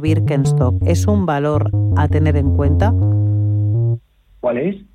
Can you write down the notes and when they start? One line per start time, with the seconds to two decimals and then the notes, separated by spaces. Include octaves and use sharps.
0.07 G#2
0.26 D3
0.44 D3
0.63 F#2
0.81 F#2
1.54 G#2
1.73 G#2
1.91 F#2
2.10 F#2
2.27 F2
2.46 F2
2.65 F2
2.83 F#2
3.01 G#2
3.74 A#2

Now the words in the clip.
Birkenstock. ¿Es un valor a tener en cuenta? ¿Cuál es?